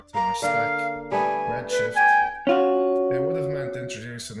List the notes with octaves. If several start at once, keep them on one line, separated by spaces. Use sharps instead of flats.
A#3 F5 A#5
D3 A#3 F5
G3 A3 B3 G#5
B4
G5 G#5
C#4 F4 F#4